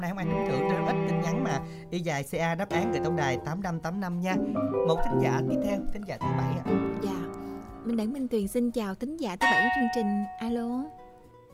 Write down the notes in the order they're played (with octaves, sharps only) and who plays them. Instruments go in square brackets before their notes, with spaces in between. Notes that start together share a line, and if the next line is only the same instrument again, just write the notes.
[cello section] E3 G3
[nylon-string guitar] F2
[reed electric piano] G3 G#3 B3 C#4 D4 F#4
G#2 C4 C#4 D#5 E5 D6
G4 B4 C5
F5 A5 A#5 F#6
C3 A3 C4 E4 F4 G4
G3 B3 C4 D#4 D5
[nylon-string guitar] E2 C3 E3 [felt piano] B5
[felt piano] A1 F#2 A4 [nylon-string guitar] G3 A3
[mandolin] F#4 A#5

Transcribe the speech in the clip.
nay không ai trúng thưởng rất ít tin nhắn mà. Y dài ca đáp án gửi tổng đài tám năm tám năm nha. Một thính giả tiếp theo thính giả thứ bảy ạ. Dạ Minh Đẳng Minh Tuyền xin chào thính giả thứ bảy của chương trình. Alo.